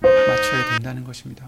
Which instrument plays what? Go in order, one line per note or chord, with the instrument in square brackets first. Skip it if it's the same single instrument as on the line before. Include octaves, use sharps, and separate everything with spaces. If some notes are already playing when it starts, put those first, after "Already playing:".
[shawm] D#4 [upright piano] C5